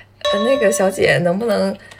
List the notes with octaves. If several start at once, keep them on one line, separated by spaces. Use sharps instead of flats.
D5 C#6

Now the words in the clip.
呃，那个小姐，能不能